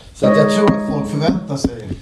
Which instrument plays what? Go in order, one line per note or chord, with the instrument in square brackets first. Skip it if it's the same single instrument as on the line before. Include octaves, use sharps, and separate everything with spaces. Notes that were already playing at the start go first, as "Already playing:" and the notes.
[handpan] G#3 D#4 C#5 D#5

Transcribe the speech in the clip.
Så att jag tror att folk förväntar sig...